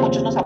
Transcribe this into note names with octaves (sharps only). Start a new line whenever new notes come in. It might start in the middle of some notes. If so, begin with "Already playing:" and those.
Already playing: F1 D#2 C#3 F3 C4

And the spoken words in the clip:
muchos nos ha